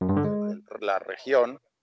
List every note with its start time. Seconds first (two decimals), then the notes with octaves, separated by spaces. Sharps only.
0.01 F#2
0.09 G2
0.17 D3
0.24 G#3